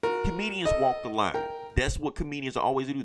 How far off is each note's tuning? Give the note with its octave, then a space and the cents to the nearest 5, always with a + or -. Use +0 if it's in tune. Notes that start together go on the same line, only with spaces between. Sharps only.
F#4 -30 A#4 +5
A4 +0 D#5 +0
A#4 +0 G5 +0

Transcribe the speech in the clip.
Comedians walk the line. That's what comedians always do.